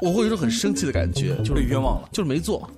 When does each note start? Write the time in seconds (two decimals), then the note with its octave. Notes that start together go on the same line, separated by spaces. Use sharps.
0.18 F#4
0.43 A#3
0.65 C#4
0.95 F2
1.16 C#3
1.39 A2
1.52 G1
1.71 A#2
1.85 E1